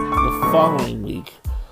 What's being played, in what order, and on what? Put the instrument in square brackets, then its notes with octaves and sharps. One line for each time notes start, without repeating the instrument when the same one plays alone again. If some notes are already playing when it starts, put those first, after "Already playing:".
Already playing: [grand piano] D3 A3 C#6
C#6
D6
B2 F#3 A3 C#6
B5